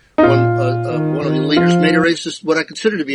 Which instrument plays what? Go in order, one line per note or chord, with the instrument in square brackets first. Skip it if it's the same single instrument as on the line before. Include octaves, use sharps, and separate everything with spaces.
[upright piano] D#4
[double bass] A#2 [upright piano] F4
[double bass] A#2
D#3
D#3
[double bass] F3 [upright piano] F4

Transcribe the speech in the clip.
when uh, uh, one of the leaders made a racist, what I consider to be